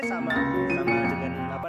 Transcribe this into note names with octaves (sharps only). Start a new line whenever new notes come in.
A#3 C#7
C3
A6
C#2 A#6
F#3
F3 D#7
A#2 C#7
F2 C#7
C3
C4